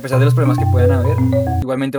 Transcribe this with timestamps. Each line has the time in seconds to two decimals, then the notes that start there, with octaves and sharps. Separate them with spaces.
0.13 B2
0.46 D4
0.58 F#2
0.79 B4
1.05 A#2
1.18 C4
1.33 C#5
1.47 F2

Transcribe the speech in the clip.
pesar de los problemas que puedan haber, igualmente